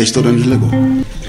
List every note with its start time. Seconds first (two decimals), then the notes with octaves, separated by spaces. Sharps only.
0.17 D3
0.52 A2
0.73 C4